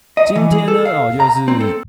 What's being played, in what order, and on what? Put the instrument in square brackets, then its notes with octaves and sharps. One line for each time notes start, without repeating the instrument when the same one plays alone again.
[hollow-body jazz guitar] D#5
E3
G#4
A4
F5
A#5
C4
A4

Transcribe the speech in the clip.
今天呢？哦，就是。